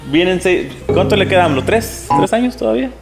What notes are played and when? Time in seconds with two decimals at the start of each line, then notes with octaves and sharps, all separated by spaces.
0.89 G2 D3 C4 G#4
2.10 B2 D3 G#5 B5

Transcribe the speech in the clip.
Vienen seis... ¿Cuánto le quedan? ¿Los tres? ¿Tres años todavía?